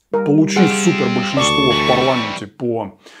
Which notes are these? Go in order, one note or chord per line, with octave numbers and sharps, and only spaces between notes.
G3 A#4
C4 F4 G#4 F#5
D2 D5 A5 C#6
E3 G3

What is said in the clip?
Получив супербольшинство в парламенте по